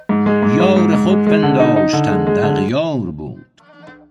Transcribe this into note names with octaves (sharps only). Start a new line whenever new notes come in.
G#2
G#3
G#2
G#2
G#2
G#2
G#3
G#3
D3
D#4
D#4
D3
G#3
G#3
D3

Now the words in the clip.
یار خود پنداشتند اغیار بود.